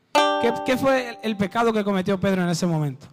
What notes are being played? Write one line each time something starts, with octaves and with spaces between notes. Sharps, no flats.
D4 G4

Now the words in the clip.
¿Qué, fue el, el pecado que cometió Pedro en ese momento?